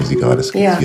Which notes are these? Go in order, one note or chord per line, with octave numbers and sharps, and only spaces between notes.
F#4
F#4
G4